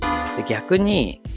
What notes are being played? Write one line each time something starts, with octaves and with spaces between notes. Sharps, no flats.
B3 D4 F4 G#4 B4